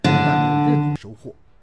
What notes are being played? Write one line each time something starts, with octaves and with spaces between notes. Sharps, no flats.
D3